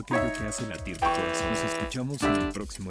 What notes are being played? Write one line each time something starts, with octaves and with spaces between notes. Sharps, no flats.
D#4 C#5 E5
E3 G5 C#6
D3 G3 D4 E5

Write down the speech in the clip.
aquello que hace latir tu corazón. Nos escuchamos en el próximo